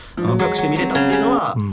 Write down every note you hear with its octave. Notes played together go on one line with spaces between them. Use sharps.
F3
F#3
F#3 G#3
F#3
G#3
F#3 C4
C#3 C#4
C#3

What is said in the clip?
若くして見れたっていうのは、